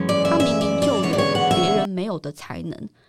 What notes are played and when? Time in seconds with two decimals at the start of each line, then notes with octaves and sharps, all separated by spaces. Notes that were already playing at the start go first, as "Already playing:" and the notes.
Already playing: F#2 E3 G#3 C#4
0.09 D5
0.25 E5
0.40 E5
0.61 D5
0.82 D5
1.02 D2 C#3 E3 G#3 B3 C#5
1.13 D5
1.18 C#5
1.35 F#5
1.51 E5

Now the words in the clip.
他明明就有别人没有的才能，